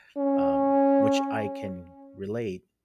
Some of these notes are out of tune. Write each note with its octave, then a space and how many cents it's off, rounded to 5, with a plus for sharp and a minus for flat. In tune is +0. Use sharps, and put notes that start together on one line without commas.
C#4 -10